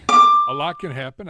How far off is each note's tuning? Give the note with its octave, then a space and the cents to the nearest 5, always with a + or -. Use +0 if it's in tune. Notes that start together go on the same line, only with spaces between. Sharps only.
D6 +15